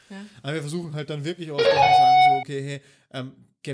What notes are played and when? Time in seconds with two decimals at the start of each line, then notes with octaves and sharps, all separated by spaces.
1.59 A#4
1.65 C#5
1.71 A5
1.77 G#5
1.83 F#5